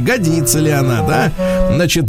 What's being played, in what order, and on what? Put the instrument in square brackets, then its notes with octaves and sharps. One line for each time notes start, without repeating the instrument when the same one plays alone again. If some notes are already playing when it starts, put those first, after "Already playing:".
[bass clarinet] A#2
D#3
D#3
F#3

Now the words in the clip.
годится ли она, да? Значит,